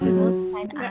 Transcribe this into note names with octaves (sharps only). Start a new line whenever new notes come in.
F#3 F#4